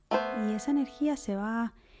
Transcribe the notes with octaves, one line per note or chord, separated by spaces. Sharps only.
A3 B3 C5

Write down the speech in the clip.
Y esa energía se va